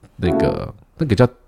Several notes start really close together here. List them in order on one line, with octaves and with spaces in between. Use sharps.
F#4 E4 C#3 A3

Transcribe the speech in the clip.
那个那个叫